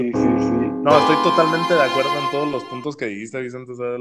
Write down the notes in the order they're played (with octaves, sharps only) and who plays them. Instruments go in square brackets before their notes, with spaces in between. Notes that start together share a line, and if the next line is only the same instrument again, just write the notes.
[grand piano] D1 [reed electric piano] C4 D#4 G#4
[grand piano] A3 G5 G#5 [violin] F4 C6 [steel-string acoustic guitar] G4 B4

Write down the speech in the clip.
Sí, sí, sí. No, estoy totalmente de acuerdo en todos los puntos que dijiste, Vicente.